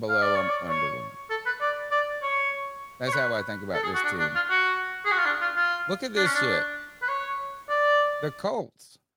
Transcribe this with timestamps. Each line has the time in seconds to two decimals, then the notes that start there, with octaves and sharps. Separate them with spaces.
0.09 F5
0.22 D5
0.36 C#5
0.49 D5
0.69 C#5
1.30 A4
1.46 B4
1.60 D5
1.91 D5
2.22 C#5
3.07 C#5
3.12 B4
3.73 A4
3.83 G#4
3.94 F#4
4.04 D4
4.19 D4
4.35 F4
4.50 F#4
5.05 G#4
5.11 F#4
5.18 F4
5.25 D4
5.41 F4
5.56 F4
6.16 D4
6.25 C#4
6.35 D4
7.02 B4
7.08 C#5
7.69 D5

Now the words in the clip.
below, I'm underwhelmed. That's how I think about this team. Look at this shit. The Colts.